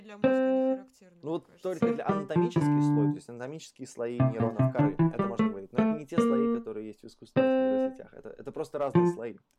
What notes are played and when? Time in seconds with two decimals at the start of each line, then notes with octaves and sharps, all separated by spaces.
0.24 C4
1.82 A#3
2.09 G3
2.36 F3
2.56 E3
2.61 D3
4.20 C3
4.40 A#2
4.59 C3
4.79 D3
4.99 E3
5.19 G3
5.39 A3
5.78 A3
6.18 A#3
7.37 C4
8.95 F3